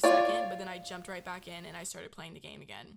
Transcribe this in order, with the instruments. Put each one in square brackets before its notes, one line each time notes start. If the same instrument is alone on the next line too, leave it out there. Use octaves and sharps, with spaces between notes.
[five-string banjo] F4 C#5 D5